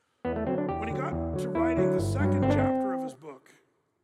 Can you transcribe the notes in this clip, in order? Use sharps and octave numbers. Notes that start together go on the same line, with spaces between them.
E2 B3
A3
D3 F#3 C4
D4
E2 G4
D3 F#3
E2
D3 F#3
E2 E4
D3 F#3
G1
G2 F#3
G1 C4
D4
C4